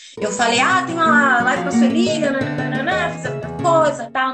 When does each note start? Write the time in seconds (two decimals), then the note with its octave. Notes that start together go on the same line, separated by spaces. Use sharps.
0.17 A#4
0.21 G3 B4
0.38 G3
0.55 C3
0.71 C3
0.89 F#3
1.05 A#3
1.22 C#4
1.40 F#3
1.56 F3 F5
1.72 A#3 F#5
1.90 A#3 E5
2.06 D3 D#5
2.24 B3 D5
2.41 D3 E5
2.58 B3 E5
2.75 B3 D#5
2.91 E2 D#5
3.08 E3
3.25 C#3 E5
3.43 E2
3.59 C#3
3.76 D#2